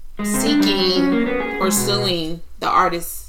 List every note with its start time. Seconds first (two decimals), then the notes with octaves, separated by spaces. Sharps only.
0.19 G#3
0.34 C3
0.46 D4
0.60 G3
0.79 F#3
0.96 C#4
1.12 A#3
1.26 B3
1.40 G#4
1.63 G#3
1.77 B2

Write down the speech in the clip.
seeking or suing the artist